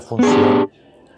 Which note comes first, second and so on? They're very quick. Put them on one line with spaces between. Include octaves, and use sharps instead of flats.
B3 G#4 D4 G4